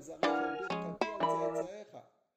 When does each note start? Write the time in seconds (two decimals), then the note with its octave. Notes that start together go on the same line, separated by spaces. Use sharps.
0.23 E3 D4 A#4 F5 F#5 G#5 F6
0.70 F3 G#3 C#4
1.01 E4 C6
1.20 E3 A#4 D5 E5 B5